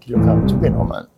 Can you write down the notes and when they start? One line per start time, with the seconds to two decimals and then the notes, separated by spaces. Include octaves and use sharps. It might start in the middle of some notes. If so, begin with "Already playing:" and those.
0.15 D#2 A2 E3 A3
0.40 F1 C3 G3
0.53 D#1 A1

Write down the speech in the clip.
Kilogramm zugenommen.